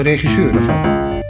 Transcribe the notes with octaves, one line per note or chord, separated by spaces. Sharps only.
D7
A2
A#2
D#3
C#2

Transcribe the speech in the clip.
regisseur daarvan.